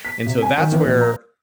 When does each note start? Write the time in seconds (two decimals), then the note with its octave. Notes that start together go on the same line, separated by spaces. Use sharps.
0.05 B6
0.26 C3
0.42 G#5
0.58 D#3
0.72 E3
0.84 A#1
1.01 A#5